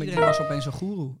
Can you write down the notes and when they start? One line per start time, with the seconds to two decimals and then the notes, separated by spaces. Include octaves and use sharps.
0.17 A#4
0.22 E5
0.27 D#5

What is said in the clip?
iedereen was opeens een goeroe.